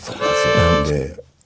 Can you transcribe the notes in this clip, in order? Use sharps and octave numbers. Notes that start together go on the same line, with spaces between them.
A4 C5 D5